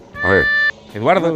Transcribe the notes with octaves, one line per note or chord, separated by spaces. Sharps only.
D5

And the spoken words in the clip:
A ver, Una Eduardo.